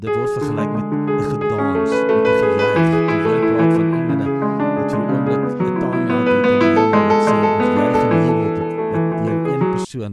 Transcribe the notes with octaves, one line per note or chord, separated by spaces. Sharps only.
G#4
G#4
D3
G#3
G#3
D3
G#4
G#4
G#4
C#4
A3
B4
A3
B4
G#4
B4
E3
G#4
E4
A3
E4
E3
E3
E4
C#3
G#4
G#3
D4
G#4
G#3
C#3
G#4
B3
F#3
E4
E4
B3
B4
B3
E4
A4
G#3
A4
G#3
A4
B3
D4
A4
E3
A4
A4
A4
A3
E3
E3
E3
G#4
F#3